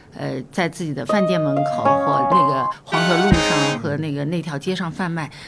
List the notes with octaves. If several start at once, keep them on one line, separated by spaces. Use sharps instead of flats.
D#5
F5
C#4
C6
A3 D#4 F4 G4 F#5
C#3 G#3 C4 D#4